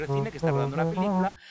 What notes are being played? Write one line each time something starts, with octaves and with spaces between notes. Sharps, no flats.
C#3
E3
C#3
E3
F#3
G#3
F#3